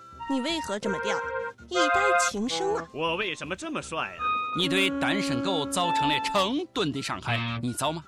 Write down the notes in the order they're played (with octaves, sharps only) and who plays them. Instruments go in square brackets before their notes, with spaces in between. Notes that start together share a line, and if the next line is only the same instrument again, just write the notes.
[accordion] A#5
A#4 C5
C5 F5 D#6
E3
[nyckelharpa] D#6
C#4
A5
[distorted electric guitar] A#2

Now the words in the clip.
你为何这么吊？一代情圣啊！我为什么这么帅啊？你对单身狗造成了成吨的伤害，你造吗？